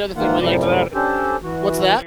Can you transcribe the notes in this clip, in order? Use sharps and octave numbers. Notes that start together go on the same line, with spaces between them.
G#2 D#3 E3 A#3 F4 F#5
F#2 A2 C3 F3 G3
C#4 D4 G4 A4 C5
E3 F#4